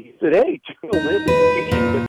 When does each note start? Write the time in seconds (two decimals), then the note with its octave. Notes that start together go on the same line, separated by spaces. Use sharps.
0.93 D#4
1.28 B4
1.71 A#2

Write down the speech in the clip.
he said, Hey, to live is gain, but